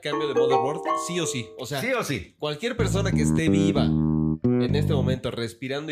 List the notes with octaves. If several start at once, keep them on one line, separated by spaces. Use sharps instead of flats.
D#4 E4 A4 C#6
D4 A#4 D6
G4 F5 G5 A#5
E4 D#5 F#5 C6 C#6
A4
A1
D#2
G2
D#2
B2
G1